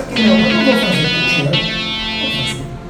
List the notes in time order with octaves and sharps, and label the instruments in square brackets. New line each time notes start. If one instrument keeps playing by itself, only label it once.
[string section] A3 [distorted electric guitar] B3
[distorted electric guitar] C#4
B3
[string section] A3 [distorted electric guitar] C#4
[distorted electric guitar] B3
C#4
[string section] F#3 [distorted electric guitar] B3
[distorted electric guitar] C#4
B3
[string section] E3
[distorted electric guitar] A3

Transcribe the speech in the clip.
aqui não, mas não vou fazer, porque eu te amo. Vou fazer.